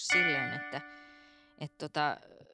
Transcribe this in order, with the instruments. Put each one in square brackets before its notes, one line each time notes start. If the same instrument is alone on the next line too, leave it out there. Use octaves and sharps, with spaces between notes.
[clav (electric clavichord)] D4 F#5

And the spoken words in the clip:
silleen, että, että tota,